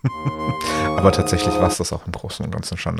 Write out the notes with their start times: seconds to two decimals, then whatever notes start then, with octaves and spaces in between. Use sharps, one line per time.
0.08 D#2 C6
0.38 C6
0.53 D#2
0.67 C#6
0.96 G#2 D#6
1.41 F3 D#6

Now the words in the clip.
Aber tatsächlich war es das auch im Großen und Ganzen schon.